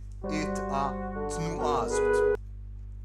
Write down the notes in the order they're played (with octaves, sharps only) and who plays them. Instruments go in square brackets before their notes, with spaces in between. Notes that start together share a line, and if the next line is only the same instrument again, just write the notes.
[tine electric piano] G3 [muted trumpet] F#4 [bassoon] C5
[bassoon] D3
[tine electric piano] B3 F#4 A#4
[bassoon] G#4 [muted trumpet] B4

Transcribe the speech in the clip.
את התנועה הזאת.